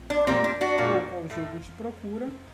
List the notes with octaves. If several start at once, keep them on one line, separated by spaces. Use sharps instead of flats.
D4
A#2 G3 A#3 C4
D4
D4 F#4
A#2 G3 A#3
A2 A3